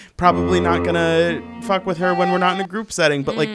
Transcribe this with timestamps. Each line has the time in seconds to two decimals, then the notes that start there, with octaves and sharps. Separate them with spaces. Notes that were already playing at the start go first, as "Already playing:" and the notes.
0.24 F2
1.25 A#3
2.01 G4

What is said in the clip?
probably not gonna fuck with her when we're not in a group setting but like